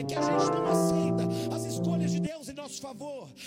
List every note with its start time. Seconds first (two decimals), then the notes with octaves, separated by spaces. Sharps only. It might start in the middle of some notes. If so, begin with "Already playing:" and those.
Already playing: C#3
0.16 D4 F4
0.29 E3 G4
0.41 F4 A4
0.65 F3 E4 G4
1.02 A#2
1.39 A#2
1.76 F3